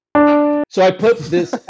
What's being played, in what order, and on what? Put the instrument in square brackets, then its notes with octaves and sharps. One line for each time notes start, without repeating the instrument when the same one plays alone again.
[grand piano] D4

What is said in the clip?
So I put this.